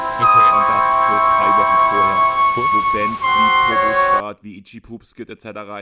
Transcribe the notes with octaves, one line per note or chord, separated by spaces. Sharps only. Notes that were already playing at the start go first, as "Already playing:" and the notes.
Already playing: C4 E4
D#6
C#6
C4 F#4 C6
C#5